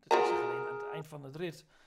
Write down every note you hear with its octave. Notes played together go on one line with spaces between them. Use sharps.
F4 F#4 G#4 A#4 A#5